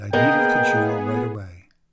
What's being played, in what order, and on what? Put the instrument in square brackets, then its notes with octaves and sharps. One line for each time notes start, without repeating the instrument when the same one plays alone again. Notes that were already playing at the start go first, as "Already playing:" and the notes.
[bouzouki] A#3 A#4 D#5 [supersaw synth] B3 G#4 [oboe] G5